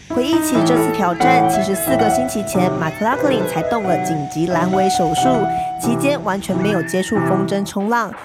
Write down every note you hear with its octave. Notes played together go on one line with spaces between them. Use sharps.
E4
D#4
A2 E3 E4
A4
A2 E3 F#5
E5
A2 E3 E5
F#5
E5
C3 D#3 F#3
B4
C3 D#3 F#3 C5
A4
B4
D#5
E5
C3 D#3 F#3 F#5
C3 D#3 F#3 E5
F#5
F#5
C3 F#5
E3 E5
F#5
C3 E3
C3 E3
C3 E3